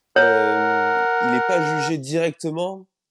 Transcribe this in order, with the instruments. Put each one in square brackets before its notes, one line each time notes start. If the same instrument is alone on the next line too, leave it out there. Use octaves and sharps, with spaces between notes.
[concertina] A#4 F#5 [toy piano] C#5